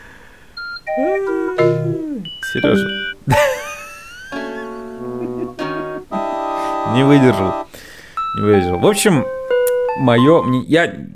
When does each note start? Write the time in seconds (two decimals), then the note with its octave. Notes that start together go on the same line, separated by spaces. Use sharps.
0.57 F6
0.87 D#5 G5
1.27 E4 A#4
1.58 B2 D#3 F4 A#4 D#5
2.25 F#7
2.43 G6
2.58 D7
2.76 F#6
2.89 F#7
3.32 D5 A5
4.32 A3 A#3 C#4 F#4
4.99 B2
5.59 D#3 C#4 D#4 F#4
6.12 D4 E4 G4 D#5 E5 D#6
8.17 E6
8.53 G5
9.16 C5
9.51 B4
9.89 A5
10.18 C6